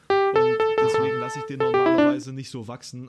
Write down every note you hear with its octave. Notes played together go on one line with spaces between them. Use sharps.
G4
A4
A4
A4
A4
A4
G4
E4
D4